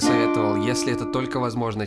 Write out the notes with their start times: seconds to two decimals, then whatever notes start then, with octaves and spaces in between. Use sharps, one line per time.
0.02 D4 F4 D#5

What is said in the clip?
советовал, если это только возможно,